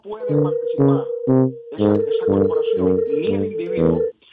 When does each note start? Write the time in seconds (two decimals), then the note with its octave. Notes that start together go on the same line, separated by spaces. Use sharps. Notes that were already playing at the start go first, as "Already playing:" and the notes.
0.20 B4
0.29 D3 A#4
0.79 C#3
1.28 C3
1.79 G#2 A4
1.89 A#4
2.00 A4
2.12 A#4
2.23 A4
2.28 G2
2.34 A#4
2.44 A4
2.55 A#4
2.66 A4
2.77 F#2 A#4
2.88 A4
2.99 A#4
3.10 A4
3.28 G2
3.67 B4
3.78 E2 A#4
3.95 A4